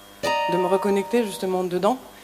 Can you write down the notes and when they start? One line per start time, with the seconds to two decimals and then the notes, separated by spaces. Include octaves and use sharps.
0.23 D5 D#5 G5 A#5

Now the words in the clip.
de me reconnecter justement dedans